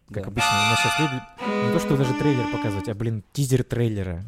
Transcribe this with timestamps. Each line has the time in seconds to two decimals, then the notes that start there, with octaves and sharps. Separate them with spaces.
0.37 F5 A5 D6 D#6 F#6
1.38 G#3 B3
2.00 D4